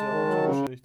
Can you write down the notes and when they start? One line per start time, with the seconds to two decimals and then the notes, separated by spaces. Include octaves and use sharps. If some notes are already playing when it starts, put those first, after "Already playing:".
Already playing: G#3 A5
0.10 D#3
0.26 F#3
0.42 C#3